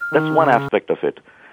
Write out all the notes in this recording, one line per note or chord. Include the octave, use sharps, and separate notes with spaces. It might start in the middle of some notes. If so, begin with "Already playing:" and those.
Already playing: F6
D#3
C#3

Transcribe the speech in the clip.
That's one aspect of it.